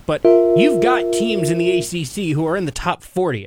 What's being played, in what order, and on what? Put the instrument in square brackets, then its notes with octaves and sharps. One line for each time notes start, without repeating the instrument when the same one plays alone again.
[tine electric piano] F4 A#4 E5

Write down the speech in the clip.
But you've got teams in the ACC who are in the top 40.